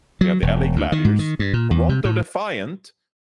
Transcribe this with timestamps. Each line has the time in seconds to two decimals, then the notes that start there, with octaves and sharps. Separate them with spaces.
0.21 F#3
0.42 E1
0.76 D2
0.92 D#3
1.05 G#2
1.19 D#3
1.39 G2
1.53 A#2
1.71 E2
1.89 C3
2.05 A2